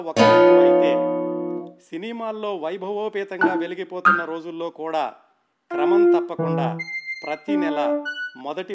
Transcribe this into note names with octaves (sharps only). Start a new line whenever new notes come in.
F3 B3 D#4 F4 C#5
E4 A5 F#6
D#6 F6 G6
F4
E3
C7
D4
F#6